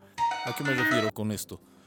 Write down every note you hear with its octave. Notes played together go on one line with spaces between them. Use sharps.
A#5
F#5
D6
D4
D#4
E5